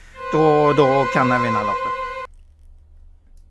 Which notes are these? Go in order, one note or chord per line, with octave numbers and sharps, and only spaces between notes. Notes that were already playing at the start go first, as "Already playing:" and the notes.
B4 C5